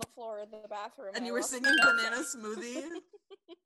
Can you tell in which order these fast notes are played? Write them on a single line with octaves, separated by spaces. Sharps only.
G#6 G6 G7 F7 F6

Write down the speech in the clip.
the floor of the bathroom. And I you were singing banana smoothie.